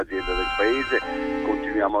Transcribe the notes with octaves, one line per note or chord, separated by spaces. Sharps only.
G5 C6 E6 F6
C4 D4 A4 G#5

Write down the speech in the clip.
azienda del paese, continuiamo